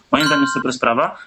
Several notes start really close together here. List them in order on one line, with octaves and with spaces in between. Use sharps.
F6 G6 C6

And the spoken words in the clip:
Moim zdaniem super sprawa.